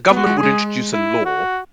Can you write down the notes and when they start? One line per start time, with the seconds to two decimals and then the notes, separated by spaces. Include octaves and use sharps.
0.10 B3
0.15 F#4
0.26 G#3
0.38 G#4
0.43 G#3
0.93 E4
1.25 F#4